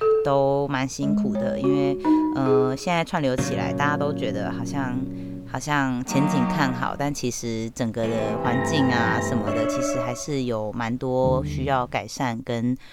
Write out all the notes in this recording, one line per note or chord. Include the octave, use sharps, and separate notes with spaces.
A4
G#3
C#5
F#4
D#4
G#4
A#2 C#3 F#3
F#3 A#3 D#4 G4
C3 E3 A3 A#3 C4
G2 A3 A#5
D4 C#5 E5
D#2 D3 G3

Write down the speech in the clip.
都蛮辛苦的，因为呃，现在串流起来，大家都觉得好像好像前景看好，但其实整个的环境啊什么的，其实还是有蛮多需要改善跟